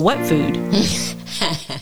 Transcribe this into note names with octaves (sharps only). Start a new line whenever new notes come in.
A#2 F3 D4 F4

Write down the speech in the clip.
what food?